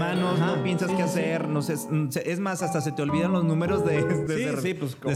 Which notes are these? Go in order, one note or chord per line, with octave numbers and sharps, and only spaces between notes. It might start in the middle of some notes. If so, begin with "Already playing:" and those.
A#2 G3 A#3 B3 D#4 C#6
C#3 F#3 A5
F3 G5
F#3 D4 B5
D2 G#3 G#4
E4 B4